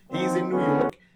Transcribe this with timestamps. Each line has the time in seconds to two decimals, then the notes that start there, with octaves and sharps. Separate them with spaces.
0.11 D#3 F3 F#3 A#3 C4
0.52 D3 E3 G#3 A3 B3 C#4